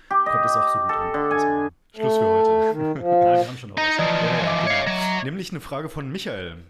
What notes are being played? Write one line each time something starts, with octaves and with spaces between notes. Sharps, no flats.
G4
D#5
A4
D3
G#5
A3
D#3
F3
D#4 D#5 A#5
E3 F3 D5 D#5 D#6
D#5 E5 D6
C#5 F5
F#3